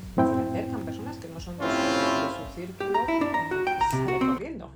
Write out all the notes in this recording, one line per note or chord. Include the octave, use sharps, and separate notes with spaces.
F#2 A2 C4 E4 G5
A2 C3 C4 C#4 E4 F4
G4
A#5
E4
D4
A#5
F#4
G5
A#5
C3
F#4
C4